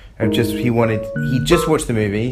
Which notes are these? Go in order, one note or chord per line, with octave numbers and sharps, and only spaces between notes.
F#2 G#3 D#4 E4 A#4
C#5
D3 A#3 F#6
A#4 B4 C6 D6 E6